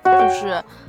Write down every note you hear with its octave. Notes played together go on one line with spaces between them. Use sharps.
F#4
C#5
G5